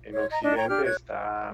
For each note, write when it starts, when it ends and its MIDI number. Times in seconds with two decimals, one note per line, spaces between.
0.12 0.26 73
0.31 0.39 75
0.31 0.39 82
0.43 0.54 62
0.43 0.54 75
0.56 0.69 73
0.56 0.69 79
0.56 0.69 82
0.69 0.84 62
0.69 0.84 67
0.69 0.84 89
0.84 0.94 73
0.84 0.94 90
0.84 0.94 92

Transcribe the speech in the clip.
en Occidente está